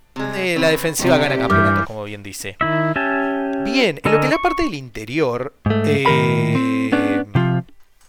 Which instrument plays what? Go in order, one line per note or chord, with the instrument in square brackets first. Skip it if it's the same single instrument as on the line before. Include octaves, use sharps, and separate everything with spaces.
[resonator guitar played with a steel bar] C3 G#3
C#3 C4 B4
[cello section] C3 G4 [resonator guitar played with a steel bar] D#3 G3
[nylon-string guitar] G2 [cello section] E3 [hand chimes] D6 F6 G6
[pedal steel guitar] D#3 E4 E5
C#4 G4 E5 G#5 A5
D3 A4 A#4 D#5 G#5
C#6
[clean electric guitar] G#2 A3
A2 D#3 A#4 B5
C4
B3 C#4 D4
C3 F3 F4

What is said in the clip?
Eh, la defensiva gana campeonatos, como bien dice. Bien, en lo que es la parte del interior. Eh,